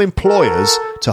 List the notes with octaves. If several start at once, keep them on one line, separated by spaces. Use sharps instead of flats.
F#4 A4 A#4